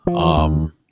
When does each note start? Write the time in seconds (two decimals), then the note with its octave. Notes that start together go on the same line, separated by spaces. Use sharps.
0.07 F3
0.37 D#2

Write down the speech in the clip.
Um,